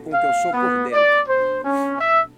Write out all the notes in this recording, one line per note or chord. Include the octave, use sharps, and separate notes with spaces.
F5
B3
D5
C5
C#4
E5